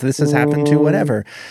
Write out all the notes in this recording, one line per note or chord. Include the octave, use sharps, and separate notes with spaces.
D3